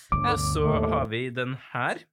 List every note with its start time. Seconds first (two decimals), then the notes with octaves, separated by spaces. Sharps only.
0.12 G1 D2 D3 D6
0.63 D#2 A2 A3